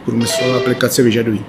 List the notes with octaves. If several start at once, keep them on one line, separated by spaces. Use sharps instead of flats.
A#4
E5
G4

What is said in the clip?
průmyslové aplikace vyžadují.